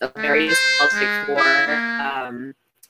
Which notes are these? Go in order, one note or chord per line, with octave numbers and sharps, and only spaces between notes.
A3
C5
G#3
E4
A#3